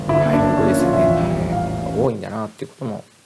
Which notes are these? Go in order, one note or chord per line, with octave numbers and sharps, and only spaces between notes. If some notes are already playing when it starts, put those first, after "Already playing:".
Already playing: G1
D3 E4
A#3
D4
D3
A#3 C#4
D4
F3
F4
A#1 E5
E2
G3
E2
A2 F5
C#4
A2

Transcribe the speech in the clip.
外来語ですよね、え、が多いんだなっていうことも